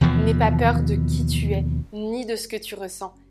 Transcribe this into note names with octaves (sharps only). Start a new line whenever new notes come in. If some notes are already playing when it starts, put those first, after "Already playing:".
D#2 B2 E3 F3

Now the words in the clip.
N'aie pas peur de qui tu es, ni de ce que tu ressens.